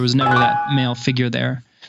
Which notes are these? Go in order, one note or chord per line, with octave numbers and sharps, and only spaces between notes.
E6
G#5
F#6
D6
G#5